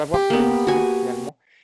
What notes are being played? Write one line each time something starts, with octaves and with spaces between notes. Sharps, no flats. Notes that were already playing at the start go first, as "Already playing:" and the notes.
G4
A#3 B3
F#4 G#5